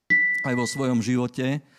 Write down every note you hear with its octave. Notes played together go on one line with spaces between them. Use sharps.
B6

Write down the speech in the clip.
aj vo svojom živote.